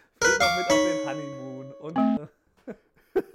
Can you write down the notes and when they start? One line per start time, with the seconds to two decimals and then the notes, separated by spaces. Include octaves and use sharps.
0.22 A#4 B4
0.41 F5 C#6 D6
0.70 D#4 C#5 B5
1.96 A3 C4